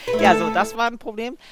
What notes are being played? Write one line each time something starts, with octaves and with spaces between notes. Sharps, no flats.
B4
A3
E4
A4